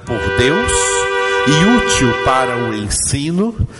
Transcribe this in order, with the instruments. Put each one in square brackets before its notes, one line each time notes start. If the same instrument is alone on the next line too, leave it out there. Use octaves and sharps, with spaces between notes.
[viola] G4 B4